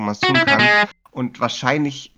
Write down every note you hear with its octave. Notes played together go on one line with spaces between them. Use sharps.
F#4
E4
C#4
G#3